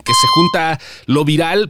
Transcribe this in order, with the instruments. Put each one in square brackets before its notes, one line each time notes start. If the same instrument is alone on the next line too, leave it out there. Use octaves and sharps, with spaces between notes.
[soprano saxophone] C6